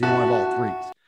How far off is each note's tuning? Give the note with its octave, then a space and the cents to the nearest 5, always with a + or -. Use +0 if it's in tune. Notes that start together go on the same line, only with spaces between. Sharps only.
F#4 +0 E5 +0 A5 +0